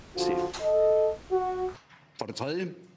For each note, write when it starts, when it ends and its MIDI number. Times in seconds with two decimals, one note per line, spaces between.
0.15 0.46 50
0.15 0.46 53
0.15 0.46 65
0.15 0.46 66
0.61 1.09 69
0.61 1.09 75
1.31 1.64 66